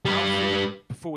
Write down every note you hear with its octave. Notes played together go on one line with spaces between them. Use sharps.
G3 B4